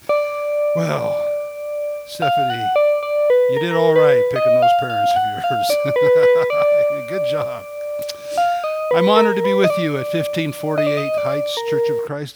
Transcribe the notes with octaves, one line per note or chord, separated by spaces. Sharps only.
D5
F5
F#5
D5
D5
B4
A#4
A#4
B4
D#5
F5
F5
F#5
F5
D5
B4
B4
D5
F5
D#5
B4
A#4
B4
D#5
D5
D#5
D5
D#5
D5
A#4